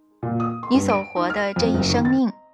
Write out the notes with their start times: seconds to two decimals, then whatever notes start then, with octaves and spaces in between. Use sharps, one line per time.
0.23 A#2
0.40 D#6
0.63 C6
0.74 G2
0.90 D7
1.16 D#4
1.30 F6
1.56 F2
1.74 F#1
1.90 D#3
2.05 A6